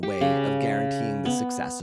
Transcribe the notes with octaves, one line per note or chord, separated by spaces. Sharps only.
G4
C#3
B3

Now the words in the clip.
way of guaranteeing the success